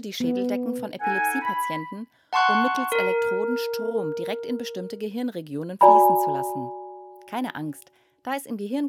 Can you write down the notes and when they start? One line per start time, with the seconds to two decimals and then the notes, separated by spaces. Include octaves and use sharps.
0.20 B3
1.01 D#4 A4 F#5 G#5
1.42 B5
2.33 F#5 A5 C6 C#6 F#6
2.92 A#4
5.81 F#4 D5 G#5 A#5 B5